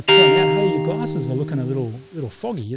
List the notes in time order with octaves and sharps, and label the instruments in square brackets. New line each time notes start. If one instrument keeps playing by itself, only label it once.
[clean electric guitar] D#3 F5 A#5 [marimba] G4